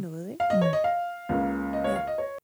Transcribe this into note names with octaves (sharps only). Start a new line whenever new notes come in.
F5
D#5
C#5
D#5
F5
C#2 C#3 A#3 C#4
D#5
C#5
F5
D#5
C#5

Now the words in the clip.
noget, ikke? Mm. Ja.